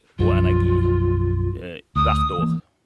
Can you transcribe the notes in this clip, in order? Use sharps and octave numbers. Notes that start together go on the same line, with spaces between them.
B1 F#2 F3 F4
D2 D#6
E3 A#3